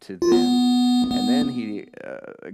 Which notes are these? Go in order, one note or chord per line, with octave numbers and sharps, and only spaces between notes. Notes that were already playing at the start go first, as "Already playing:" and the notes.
F4
B3
B3